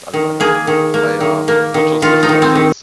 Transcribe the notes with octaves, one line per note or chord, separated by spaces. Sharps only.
D#3
A#3 G#4
D#3
A#3
D#3
A#3
D#3
D#3 F4
D#4
D#3
C4
D#3